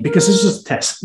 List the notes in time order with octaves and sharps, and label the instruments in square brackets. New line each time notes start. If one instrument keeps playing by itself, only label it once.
[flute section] A#4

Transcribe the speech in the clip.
because this is a test.